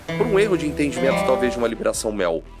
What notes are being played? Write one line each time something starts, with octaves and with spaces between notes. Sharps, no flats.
E3
F3
G#3
G3